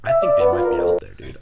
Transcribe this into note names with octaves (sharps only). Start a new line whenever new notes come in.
E5
D5
B3
F4
A#4
F2